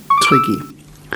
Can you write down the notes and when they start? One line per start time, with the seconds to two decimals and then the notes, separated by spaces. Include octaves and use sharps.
0.10 C#6
0.17 D6
0.25 D7
0.32 E6